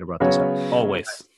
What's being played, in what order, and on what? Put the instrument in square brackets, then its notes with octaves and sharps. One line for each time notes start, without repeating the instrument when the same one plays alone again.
[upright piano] C#3 F#3 B3 F#4 C#5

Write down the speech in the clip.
have brought this up always